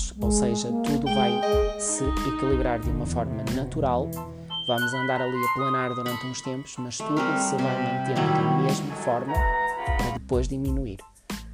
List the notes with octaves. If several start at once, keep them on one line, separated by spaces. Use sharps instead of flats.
G#3
A#3
G#3 G5
G#4 D#5
D#4
D3
E2
C3
B2
E1
E3
G7
F#6
B5
A#5
C6
D#6
B5 C#6
A3
G3 C4 A#4
C3 G4
D#3 F#3 G3 E4
F#2 F#3 A4 D#5 G#5
E4 B4 F#5 A#5
G2 C#3 G3 F4 F#5 B5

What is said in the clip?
ou seja, tudo vai se equilibrar de uma forma natural. Vamos andar ali a planar durante uns tempos, mas tudo se vai mantendo da mesma forma para depois diminuir.